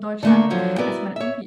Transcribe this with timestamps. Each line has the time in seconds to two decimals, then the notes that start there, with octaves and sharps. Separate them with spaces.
0.23 D3 A3 A#3
0.50 D3 F3 F#3
0.78 B3 E4 F#4 A#4 D5
1.16 C#5 E5